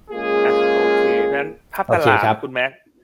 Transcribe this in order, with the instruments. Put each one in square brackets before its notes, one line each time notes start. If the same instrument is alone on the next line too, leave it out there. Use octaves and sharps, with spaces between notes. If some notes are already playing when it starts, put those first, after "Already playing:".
[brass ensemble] G#3 A#3 C#4 F4 G#4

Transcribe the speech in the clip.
อะโอเค เพราะฉะนั้นภาพตลาดคุณแม็ก